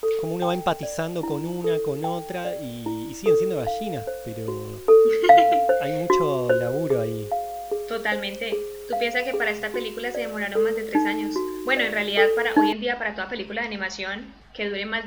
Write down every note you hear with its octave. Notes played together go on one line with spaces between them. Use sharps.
A4
G5
D5
E4
A4
G5
D5
E4
A4
F5
C5
F#4
A4
F5
C5
F#4
C5
G#4
F5
G#4
C5
G#4
F5
G#4
F#4
D5
A4
D#4
F#4
D5
A4
D#4